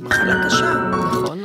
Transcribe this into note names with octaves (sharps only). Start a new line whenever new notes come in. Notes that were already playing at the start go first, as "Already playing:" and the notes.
Already playing: B2
G6
F#3
F#6
B2 E6
E6
F#3
C#6
B2